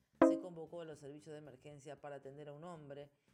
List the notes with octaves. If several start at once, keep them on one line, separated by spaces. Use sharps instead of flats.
C#4 E4 C5 D#5